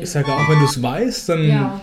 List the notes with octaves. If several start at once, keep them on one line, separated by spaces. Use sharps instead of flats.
A5 C#6
B5 D6
A5 C#6